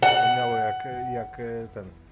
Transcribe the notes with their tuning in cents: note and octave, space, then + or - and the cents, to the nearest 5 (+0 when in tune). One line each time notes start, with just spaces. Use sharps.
F#5 +15